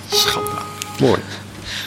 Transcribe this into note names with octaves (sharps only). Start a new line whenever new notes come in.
G#4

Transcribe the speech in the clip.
Mooi.